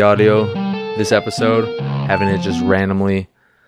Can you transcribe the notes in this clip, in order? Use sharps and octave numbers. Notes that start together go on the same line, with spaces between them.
B2
A#4
G3
A4
F5
B3
A#4
C#2
A5
F3
B3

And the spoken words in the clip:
audio this episode. Having it just randomly